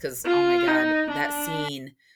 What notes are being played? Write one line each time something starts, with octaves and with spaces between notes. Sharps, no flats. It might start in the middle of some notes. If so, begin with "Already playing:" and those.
F4
D#4
D4